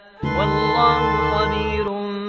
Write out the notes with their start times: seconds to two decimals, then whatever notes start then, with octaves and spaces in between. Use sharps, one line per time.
0.23 D2 D#3 A4 B4 C6